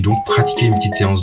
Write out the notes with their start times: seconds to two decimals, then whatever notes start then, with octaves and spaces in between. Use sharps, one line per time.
0.11 G5
0.29 G#4
0.41 F#5
0.56 E4
0.72 F#5
0.92 E5